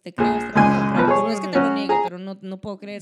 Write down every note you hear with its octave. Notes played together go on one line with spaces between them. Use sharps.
A#1 G#4
C#2 F#2 G#3 G#5
B2 F3 F#3 B4
G#4 C#5
F#3 C#4 F#4
G#4 A#5